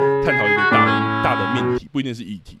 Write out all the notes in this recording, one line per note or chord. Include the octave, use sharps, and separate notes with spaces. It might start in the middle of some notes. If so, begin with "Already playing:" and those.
Already playing: C#3
G#4
G#4
F#4
A2 D4
C#4
C#4
B2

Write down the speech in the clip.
探讨一个大的大的命题，不一定是议题。